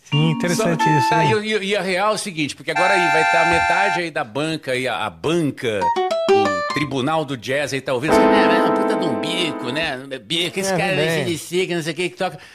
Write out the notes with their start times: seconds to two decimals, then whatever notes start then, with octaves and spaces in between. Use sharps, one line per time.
0.12 A#3 C#4
0.79 E4 A5
2.76 F5 G5 A5
5.81 A#5
5.96 F#4
6.11 E5
6.28 G4
6.45 D5
6.70 C6
8.08 G#3 B3 C4 D#4 E4 A4